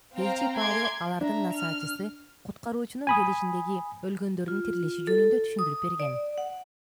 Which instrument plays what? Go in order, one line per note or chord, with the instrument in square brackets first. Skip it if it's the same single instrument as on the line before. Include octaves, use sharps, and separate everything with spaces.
[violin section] C4 F5 G5 A#5
A3 G#5 A#5 C6 D6 G#6
[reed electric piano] D4 [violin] E5 A#5
[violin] F6 F7
[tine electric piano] G#5 B5 D#6
[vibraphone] F4
A4
D#6
D5
F#5